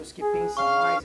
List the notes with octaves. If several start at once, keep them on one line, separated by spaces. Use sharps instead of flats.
G#4
C#3 F5 C#6